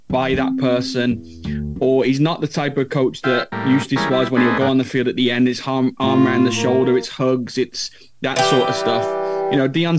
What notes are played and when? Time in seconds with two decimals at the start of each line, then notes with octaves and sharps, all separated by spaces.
0.10 E3
0.33 C4
1.11 E2
1.45 D2
1.76 D4
3.24 F4 E5 G5
3.52 A2 G3 A#3
3.96 E3 G3 G#3 C#4 A#4
4.11 G3 E4
4.36 A3 B3 C4 D4 G#4 D#5
4.61 G#2 A#3 D5 F#5
6.03 A2 F4
6.57 A#3
8.36 E3 G3 G4